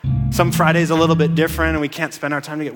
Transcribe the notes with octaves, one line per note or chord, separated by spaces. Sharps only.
C2 G#2 A#3
C3 A3
E3 F#3
G2 E3
D2 D3